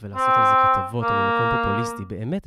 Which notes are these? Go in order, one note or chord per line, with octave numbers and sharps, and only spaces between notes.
C4
A#3